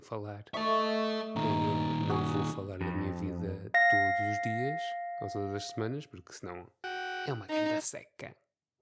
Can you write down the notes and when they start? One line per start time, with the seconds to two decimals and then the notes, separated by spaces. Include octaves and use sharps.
0.54 A3 A4 D#5 E5 C#6
1.36 A#2 D#3 A#5
2.10 F#4 G#4
2.81 F2
3.74 F5 A#6
6.84 F#4 F#5 G5
7.49 D#4 A#5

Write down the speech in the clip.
falar. Uh, não vou falar da minha vida todos os dias, ou todas as semanas, porque senão é uma ganda seca.